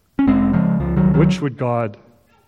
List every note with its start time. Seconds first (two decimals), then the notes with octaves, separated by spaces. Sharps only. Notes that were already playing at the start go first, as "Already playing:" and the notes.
0.19 C#4
0.27 F1 G#3 C4
0.53 C#3 F3 G#3
0.80 C#2 F3
0.96 D#3 F#3
1.06 C#2
1.14 D#3 F#3